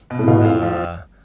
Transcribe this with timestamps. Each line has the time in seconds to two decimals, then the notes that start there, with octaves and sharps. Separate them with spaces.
0.10 B2
0.19 A2
0.28 B2 F4
0.44 A2 F4
0.62 F3